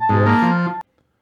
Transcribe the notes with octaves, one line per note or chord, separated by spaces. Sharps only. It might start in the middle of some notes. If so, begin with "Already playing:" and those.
Already playing: A5
G#2
A#3
F3